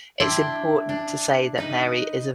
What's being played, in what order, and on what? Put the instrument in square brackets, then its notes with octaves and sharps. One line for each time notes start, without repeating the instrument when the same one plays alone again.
[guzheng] D4 E4 D5 G5 C6
D4
D#4 B4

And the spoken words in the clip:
it's important to say that Mary is a